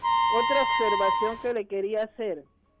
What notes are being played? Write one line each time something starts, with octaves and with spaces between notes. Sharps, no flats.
A#5 C6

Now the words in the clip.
Otra observación que le quería hacer